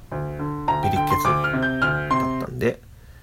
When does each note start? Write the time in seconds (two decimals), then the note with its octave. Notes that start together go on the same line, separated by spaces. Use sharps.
0.12 D2
0.39 D3
0.68 D2 A#5
0.83 G5
0.96 D3 G5
1.10 C6
1.24 D2 D6
1.44 F6
1.53 C3
1.62 G6
1.82 D2 F6
2.11 C3 C6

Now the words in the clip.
ビリケツだったんで